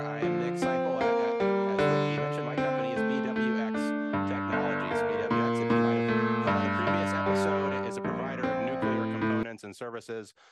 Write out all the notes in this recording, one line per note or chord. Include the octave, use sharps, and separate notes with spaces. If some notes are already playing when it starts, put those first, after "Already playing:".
Already playing: D3
F3
C4
A#3
G3
D3
D3
C4
A3
A3
D4
G2
G1
A#3
A#2
A#2
A3
G2
G2
G3
G3
A#1
C4
A2
A2